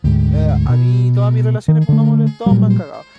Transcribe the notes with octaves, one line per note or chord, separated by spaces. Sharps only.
D2 G#2
B2
D#3
D3 A3
A#2 F#3 G3